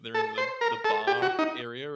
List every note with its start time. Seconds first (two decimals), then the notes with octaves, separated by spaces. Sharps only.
0.14 A4
0.38 C5
0.61 A#4
0.84 A4
1.07 G4
1.22 F#4
1.39 D#4